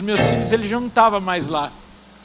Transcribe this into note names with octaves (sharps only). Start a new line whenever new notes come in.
A#1 D#2 A4 C5 C#5 D#5